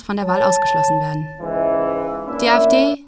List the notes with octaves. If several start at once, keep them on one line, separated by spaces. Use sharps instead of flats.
C#5 A5
C#2 G#2 E3
A#3 C#4 D4 E4 E5